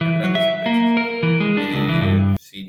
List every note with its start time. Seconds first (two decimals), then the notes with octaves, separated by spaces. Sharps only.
0.01 E3
0.24 F#3
0.35 E5
0.66 A#3
0.97 A#4
1.23 E3
1.40 G#3
1.57 D4
1.73 C#2
1.89 E3
2.01 G2